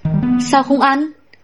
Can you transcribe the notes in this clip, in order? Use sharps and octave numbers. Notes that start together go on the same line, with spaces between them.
D#3
G3
B3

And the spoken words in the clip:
Sao không ăn?